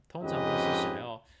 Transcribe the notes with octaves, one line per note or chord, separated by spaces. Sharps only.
F2 G#2 C#4 G4 B4 D#5